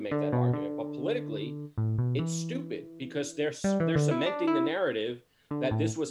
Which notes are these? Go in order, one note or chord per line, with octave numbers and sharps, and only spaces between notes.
D3
B2
D3
A2
B2
E3
G3
E3
D3
E4
D4
E4
D3
A2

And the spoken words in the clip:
make that argument. But politically, it's stupid because they're, they're cementing the narrative that this was